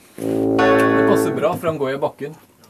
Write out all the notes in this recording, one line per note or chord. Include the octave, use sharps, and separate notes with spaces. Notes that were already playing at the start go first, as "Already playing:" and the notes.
A1
A3 C#5 F#5